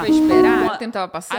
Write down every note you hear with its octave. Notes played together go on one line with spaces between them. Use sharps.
D#4
F#4